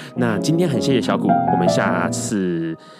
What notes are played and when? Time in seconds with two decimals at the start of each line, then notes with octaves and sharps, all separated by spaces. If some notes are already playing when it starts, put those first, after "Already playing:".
0.16 F3
0.35 G#3 C#4 E4
0.53 F3
0.73 G#3 C#4 E4
0.91 C3
1.10 F3 A#3
1.29 C3 F5 G5
1.47 F3 A#3 F#5 G#5
1.66 A#2 D5 E5
1.85 G3 B3 E4
2.04 A#2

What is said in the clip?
那今天很谢谢小谷，我们下次